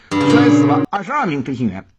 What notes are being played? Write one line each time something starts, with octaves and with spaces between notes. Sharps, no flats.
G2
C#3
A#2